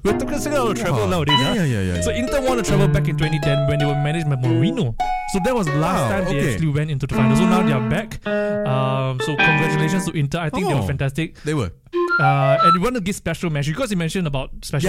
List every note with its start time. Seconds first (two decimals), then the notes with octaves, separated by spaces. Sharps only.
0.08 G#2 B2 D#4 F4 F#4 G#4
1.29 B5
1.95 D#5
2.27 A4
2.47 F4
2.68 D3
3.22 G#5
3.43 E5
3.80 F#5
4.44 E3
5.00 F#5 G#5
5.67 F#4 C#5
7.12 A3 A#3
8.26 G#3
9.20 A4
9.38 D#2 G3 G5 G#5
11.93 F4
12.09 F6
12.23 G5
12.40 E5
12.58 E6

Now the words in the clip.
We're talking about the treble Wow. nowadays. Yeah, huh? yeah, yeah, yeah, So. Inter won the treble back in 2010 when they were managed by Mourinho. So that was the last Wow, time they okay. actually went into the final. So now they are back. Um, so congratulations to Inter. I think they were Oh. fantastic. They were. Uh, and you want to give special mention because you mentioned about special.